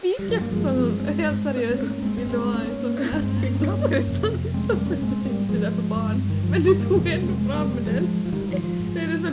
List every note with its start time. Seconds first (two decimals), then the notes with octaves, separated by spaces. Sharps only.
0.19 G3
0.28 G2 F3
0.42 A#3
0.52 F3 G#3
0.76 F3 G#3
0.99 G#3 C4
1.23 G#2
1.70 A#3 C#4
1.86 A#3 C#4
2.02 G#3 C4
2.18 G#2 G#3 C4
2.29 G#3 C4
2.41 G#3 C4
2.54 A#3 C#4
2.65 A#3 C#4
3.12 G2 G#3 C4
3.26 C4
3.36 A#3 C#4
3.55 C4
3.60 A#3 C#4
4.07 F2 C3
4.54 G#3 C4
4.70 G3 A#3
4.86 A#3 C#4
5.02 G#2 G#3 C4
5.25 G3 A#3
5.49 F3 G#3
5.96 G2
6.30 D#3
6.43 F3
6.67 D#3 G3
6.80 A#3
6.91 F2 C3 F3 G#3
7.06 G3 A#3
7.22 G#3 C4
7.31 A#3
7.38 G#3 C4
7.54 G3 A#3
7.69 G3 A#3
7.85 G#2 F3 G#3
8.25 F3
8.33 D#3 G3
8.49 F3
8.64 F3
8.80 G#2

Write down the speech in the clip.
fick jag honom helt seriöst, vill du ha en sån här? Capri Sun. Fast jag säger inte det för barn. Men du tog ändå fram den. Det är det som är